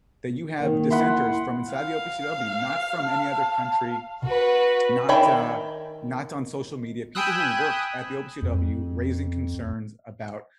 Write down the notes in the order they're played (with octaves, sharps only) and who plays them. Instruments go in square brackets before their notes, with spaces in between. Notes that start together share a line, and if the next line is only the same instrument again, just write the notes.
[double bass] D#3 A#3
[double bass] E4 [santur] F#5 B5 C6
[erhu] F5
[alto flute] A5
[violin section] F#4 B4
[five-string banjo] D#3 E5 G5 G#5 B5
[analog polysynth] G5 G#5 B5 D#6 E6 F#6
[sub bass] F2